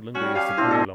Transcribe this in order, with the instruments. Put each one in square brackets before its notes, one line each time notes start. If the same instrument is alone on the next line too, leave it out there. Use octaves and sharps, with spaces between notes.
[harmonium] G3 [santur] C#4 [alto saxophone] F#4
[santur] G4 G#5 [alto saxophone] F5
[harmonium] B2 D4 [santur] C4 G4 C5 [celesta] E4 E5
[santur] A4 D#5 G#5